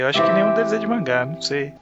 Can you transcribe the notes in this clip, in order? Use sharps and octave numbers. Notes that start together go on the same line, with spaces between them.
E3 C4 G4 E5